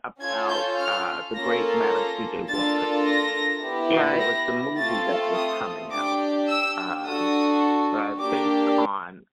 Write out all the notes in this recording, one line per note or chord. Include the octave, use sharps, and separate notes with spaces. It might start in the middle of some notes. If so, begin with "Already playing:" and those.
C#4 F4 A4 G#6
G6
F6
A#3 C#4 F4 A4 A#6
A#6
A#3 D4 F4 A4 A6
A#6
B3 E4 G4
A#6
A3 C4 F4 A4 A6
D#6
D4 G4 D6
E6
D4 F#4 A4 D#6
A#3 D4 G4 D6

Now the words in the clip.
about uh, the great Madam C.J. Walker. And Right. there was the movie that was coming out um, uh, based on